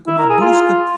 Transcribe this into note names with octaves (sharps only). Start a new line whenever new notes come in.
E4
A#4
G#4
F4